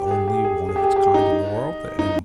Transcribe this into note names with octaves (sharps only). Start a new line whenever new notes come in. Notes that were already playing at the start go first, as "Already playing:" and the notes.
Already playing: G4
G#4
G4
G#4
G#4
G4
G#4
G4
D#4
D#4